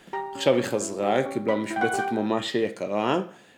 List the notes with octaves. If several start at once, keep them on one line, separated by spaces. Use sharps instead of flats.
G4 A#5
C#4
C#4
E4
G4
C#4
C#4 B5
E4
G5
F#5
G4
G5